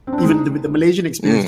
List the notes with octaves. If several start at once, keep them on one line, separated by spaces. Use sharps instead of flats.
C4
D4
C4
G#3
D#4